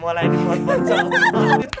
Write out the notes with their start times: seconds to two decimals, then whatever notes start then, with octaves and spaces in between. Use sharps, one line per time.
0.21 D3 F3 A3
0.77 F3 C4 F4
1.33 D3 F3 A3